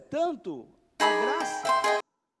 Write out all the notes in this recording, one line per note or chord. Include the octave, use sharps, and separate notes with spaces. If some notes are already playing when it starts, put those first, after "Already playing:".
D#4 G#4 B5 D6
G5
E5 G5 C6
G#4 D#5 G5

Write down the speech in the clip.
tanto a graça